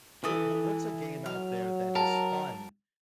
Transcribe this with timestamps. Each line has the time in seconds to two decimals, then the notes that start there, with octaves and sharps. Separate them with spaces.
0.24 E3 A4 D6 D#6
1.26 F#3 F6
1.95 A#4 A5